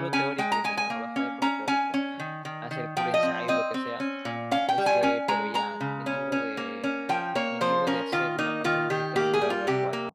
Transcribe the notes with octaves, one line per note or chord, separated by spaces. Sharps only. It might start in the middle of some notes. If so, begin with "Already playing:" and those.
Already playing: C#3
C#4 G#5
G#3 G5
A#5
G#3 G#5
G#5
A#3
C#4
C#4 A#5
C#4 G#5
C#4
D#3
D#3
D#3
F3 G5
D#5
C4
C4 D#5
C4
C#4
A#2
C#4 F5
G5
G3
G#5
C#4 G#5
G#3 A#5
G#3 A#5
C#3
C#4
C#4
A#3
C#4
F3 G5
A#3 C#5
F3 C5
C#4 A#4
D#3 F4
A#3 D#4
D#3 F4
D#3 G4
A#3 G4
G#4
G3
F4
C3 G4
A#3